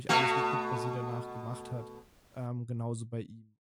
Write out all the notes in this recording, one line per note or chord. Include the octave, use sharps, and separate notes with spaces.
B2 A3 F#4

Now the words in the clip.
ich alles geguckt, was sie danach gemacht hat. Ähm, genauso bei ihm.